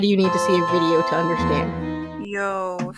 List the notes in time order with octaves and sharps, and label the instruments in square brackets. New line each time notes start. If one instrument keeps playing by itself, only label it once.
[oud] F2 G#2 C5 [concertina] A5 C6 E6
[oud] B3 C4 E4
[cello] E2 A#3
D#4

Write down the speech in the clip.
do you need to see a video to understand? Yo.